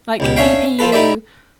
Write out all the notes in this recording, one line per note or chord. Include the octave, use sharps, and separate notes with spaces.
C#2 B2 G4
C#4 D4 C#5 E5 F5 G5
F3 F4 A4 B4
D#4 E4 G4 D5 E5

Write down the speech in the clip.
Like EPU